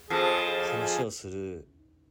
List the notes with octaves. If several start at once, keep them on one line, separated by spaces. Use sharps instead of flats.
F2 F3 G#4
G#4